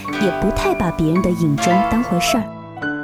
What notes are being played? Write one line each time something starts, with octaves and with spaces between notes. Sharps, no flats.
B3 E4 G4 B4
A#3 C#4 F4 A4 F5